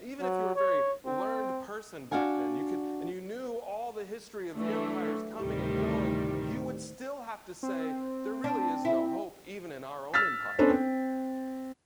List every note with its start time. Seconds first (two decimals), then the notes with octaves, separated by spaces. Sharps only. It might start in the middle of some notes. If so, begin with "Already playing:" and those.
0.21 F#3
0.55 C#5
1.06 C4
2.12 D4 F#4 F5 F#5 G#5
4.54 E3 F#3 A3 D4
5.37 D2 A2 C3 D#3 G3
7.63 C4
8.44 D4
8.85 E4
10.14 E6 F6 A6 B6
10.59 B3 C#4 D4 A4 B4 C5
10.70 C4